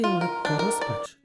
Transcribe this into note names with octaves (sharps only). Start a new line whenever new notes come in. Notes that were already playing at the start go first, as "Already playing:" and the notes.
F4
A#4
D4
A#4
D5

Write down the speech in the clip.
ją lekka rozpacz